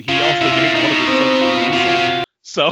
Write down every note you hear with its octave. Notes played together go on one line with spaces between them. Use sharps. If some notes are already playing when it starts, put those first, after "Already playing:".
C#3 F4
D3
C3 E4
A#2
A2
A2 D#4
B2
C4
F4
F#4
C3 F4
C#3
C3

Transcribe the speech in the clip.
he also named one of his sons Dweezil. So